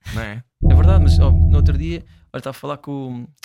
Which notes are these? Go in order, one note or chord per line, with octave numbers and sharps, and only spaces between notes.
D1 E2